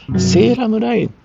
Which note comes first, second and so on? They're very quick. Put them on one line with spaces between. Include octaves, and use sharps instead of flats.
C3 G2 F#3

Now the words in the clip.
セーラムライ